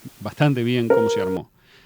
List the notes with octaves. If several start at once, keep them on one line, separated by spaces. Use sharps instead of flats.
A#4